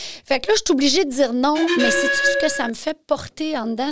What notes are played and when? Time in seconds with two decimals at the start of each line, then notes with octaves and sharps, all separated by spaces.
1.56 E4
1.67 F4
1.79 C#5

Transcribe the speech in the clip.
Fait que là, je suis obligée de dire non. Mais sais-tu ce que ça me fait porter en dedans?